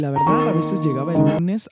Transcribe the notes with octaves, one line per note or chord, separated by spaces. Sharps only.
A#5
D#3 A#3 C#6
D#3 G#3